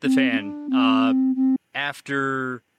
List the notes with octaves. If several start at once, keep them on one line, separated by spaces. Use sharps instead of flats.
C4
C4
D4
C4
C4